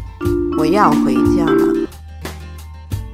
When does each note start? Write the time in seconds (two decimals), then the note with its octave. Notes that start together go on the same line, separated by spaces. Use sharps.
0.21 D4 F4
0.52 C#4 E4
0.84 A#3 D4
1.16 D4 F4
1.47 E4 G4